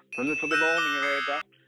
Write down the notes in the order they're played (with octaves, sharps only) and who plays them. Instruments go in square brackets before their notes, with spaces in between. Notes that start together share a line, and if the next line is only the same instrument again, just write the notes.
[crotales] D#7 E7
E7
E6 F#6 G6 A#6 D#7 E7
D6 F#6 A#6 G7
D#6 G#6 C7 C#7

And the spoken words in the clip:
Så nu får det vara ordning och reda.